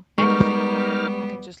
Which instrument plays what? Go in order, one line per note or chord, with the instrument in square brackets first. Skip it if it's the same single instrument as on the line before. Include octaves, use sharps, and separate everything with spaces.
[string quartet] G3 B3 [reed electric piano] G#3 [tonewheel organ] D#4 A#4 F6 [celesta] C#6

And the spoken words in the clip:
Mm. anything. I can just